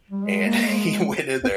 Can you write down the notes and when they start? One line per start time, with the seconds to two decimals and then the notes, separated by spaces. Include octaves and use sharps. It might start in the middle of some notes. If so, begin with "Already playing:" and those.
0.10 G3
0.25 G#3
0.46 A#3
0.68 G#3